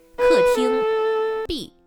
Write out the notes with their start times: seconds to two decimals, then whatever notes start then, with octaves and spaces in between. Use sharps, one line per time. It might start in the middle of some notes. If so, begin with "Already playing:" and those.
0.20 B4
0.59 A4